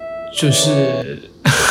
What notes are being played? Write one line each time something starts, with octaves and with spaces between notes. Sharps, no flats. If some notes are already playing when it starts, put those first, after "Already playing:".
Already playing: E5
C#3 E3 D5
A#4
C#5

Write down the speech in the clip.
就是